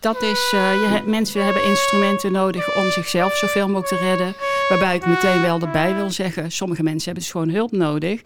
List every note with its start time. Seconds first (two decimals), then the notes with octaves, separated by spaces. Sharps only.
0.15 B4
1.37 C#5
2.58 D5
3.20 D5
3.81 C#5
4.42 C#5
5.02 F#4
5.64 E4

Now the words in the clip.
Dat is, uh, je mensen hebben instrumenten nodig om zichzelf zoveel mogelijk te redden. Waarbij ik meteen wel erbij wil zeggen, sommige mensen hebben dus gewoon hulp nodig.